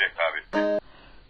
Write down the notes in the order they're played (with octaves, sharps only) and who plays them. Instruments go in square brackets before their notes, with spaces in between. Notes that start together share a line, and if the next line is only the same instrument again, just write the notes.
[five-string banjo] G#3 D#4